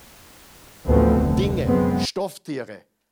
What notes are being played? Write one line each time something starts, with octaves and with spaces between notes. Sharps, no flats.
A1 D2 F3 A3 B3 C4
F1 D3
F#2 G#3 B3 C4